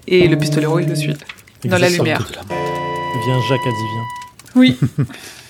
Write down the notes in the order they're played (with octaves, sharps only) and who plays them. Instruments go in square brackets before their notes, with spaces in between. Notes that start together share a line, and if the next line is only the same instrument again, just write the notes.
[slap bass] D3 D#3
[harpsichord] F2 D3 [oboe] B5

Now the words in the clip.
Et le pistolero, il le suit. Dans la lumière. de la montagne. Viens, Jacques a dit viens. Oui.